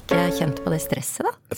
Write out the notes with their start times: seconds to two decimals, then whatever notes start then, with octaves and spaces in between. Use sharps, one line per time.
0.11 C#4 A4 C#5 F5